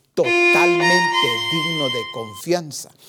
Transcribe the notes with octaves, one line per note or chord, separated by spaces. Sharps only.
F4
A#5
C6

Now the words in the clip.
totalmente digno de confianza.